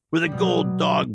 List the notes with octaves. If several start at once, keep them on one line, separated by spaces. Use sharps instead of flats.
G3
B2
F#3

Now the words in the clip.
with a gold dog